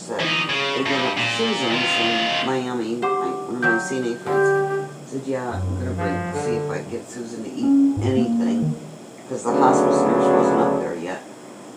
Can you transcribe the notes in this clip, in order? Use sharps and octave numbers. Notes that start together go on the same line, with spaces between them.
E3 D#4
C#3
G2
A#2
D#3 F4
G4 C5 F#5 D6
F#3 A#3 G4 G6
D3 G4
F#2
G2 F3
D3
C#4
G#2
A#3
D#3
D2 C#3 F#3 B3 D4